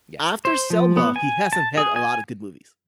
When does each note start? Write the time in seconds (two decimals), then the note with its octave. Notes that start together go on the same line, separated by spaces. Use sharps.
0.45 C5
0.70 F3
0.97 B3
1.16 G#5
1.53 A5
1.77 G#4
1.96 G#5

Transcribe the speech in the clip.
Yeah. After Selma, he hasn't had a lot of good movies.